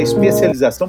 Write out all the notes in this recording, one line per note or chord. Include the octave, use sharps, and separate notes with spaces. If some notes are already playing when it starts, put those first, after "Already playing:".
Already playing: A#2 C#3 A#3
G#3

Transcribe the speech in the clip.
especialização.